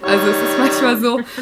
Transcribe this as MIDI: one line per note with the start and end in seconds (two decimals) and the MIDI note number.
0.03 1.02 51
0.03 1.02 55
0.03 1.02 73